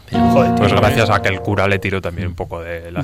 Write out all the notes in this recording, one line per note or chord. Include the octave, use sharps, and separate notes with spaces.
F2 A#2 F3 A#3 F#4